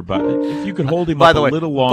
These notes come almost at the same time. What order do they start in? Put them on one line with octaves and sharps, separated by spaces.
D4 A#4 C5